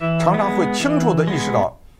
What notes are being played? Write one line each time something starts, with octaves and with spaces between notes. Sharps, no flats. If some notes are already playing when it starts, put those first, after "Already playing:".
Already playing: E3 E5
G#3 B3
E3
G#3 B3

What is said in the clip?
常常会清楚的意识到